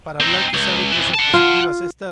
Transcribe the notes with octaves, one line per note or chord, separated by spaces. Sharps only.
C4 D#4
C#2
F2 E3
F#5 A5
F4